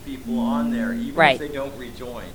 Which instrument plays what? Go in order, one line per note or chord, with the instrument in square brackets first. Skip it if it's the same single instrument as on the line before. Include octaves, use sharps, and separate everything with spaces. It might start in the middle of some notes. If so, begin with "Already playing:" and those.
[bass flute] A#3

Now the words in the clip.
people on there, even Right. if they don't rejoin.